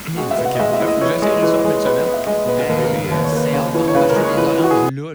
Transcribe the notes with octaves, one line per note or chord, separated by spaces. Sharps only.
G#3 F#4
E5
B3
F#5
D#5
G#3 E5
E5
E4
D#5
E3 C#5
G#3
E3
G#3
B3 B4
B3
E5
G#3 D#5
B3 B4
D#2 A#4
B4
A#4
C#3
D#2 B4
C#5
A#3 B4
C#3 C#5
E3
C#5
C#3 B4
A#4
G#3
C#5
E3 B4
E3
F#4
G#4